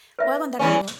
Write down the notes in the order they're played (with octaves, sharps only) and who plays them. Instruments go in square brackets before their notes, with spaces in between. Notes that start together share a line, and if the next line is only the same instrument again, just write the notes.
[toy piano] B4 E5
[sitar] E2 E3 C#4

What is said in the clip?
Voy a contar algo.